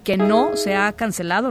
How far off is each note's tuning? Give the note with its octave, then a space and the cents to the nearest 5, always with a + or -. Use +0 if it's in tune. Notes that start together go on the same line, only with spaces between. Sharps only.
D#4 +30 G#4 +0 E5 +30